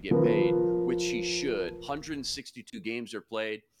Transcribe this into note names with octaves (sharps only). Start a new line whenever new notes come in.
F3 A#4 B4